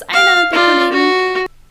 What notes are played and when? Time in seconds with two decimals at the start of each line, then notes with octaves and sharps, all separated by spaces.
0.13 F5
0.53 F4 D5
0.92 F#4